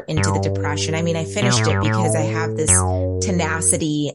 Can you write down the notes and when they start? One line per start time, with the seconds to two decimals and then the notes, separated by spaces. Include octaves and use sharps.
0.17 G2
1.42 B2
1.56 A2
1.69 G2
1.85 A2
2.68 F#2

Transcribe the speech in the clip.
into the depression. I mean, I finished it because I have this tenacity